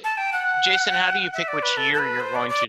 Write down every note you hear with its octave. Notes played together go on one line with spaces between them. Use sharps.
A5
G5
F#5
E5
D5
B4
A4
A4
B4
C5
D5
D5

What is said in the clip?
Jason, how do you pick which year you're going to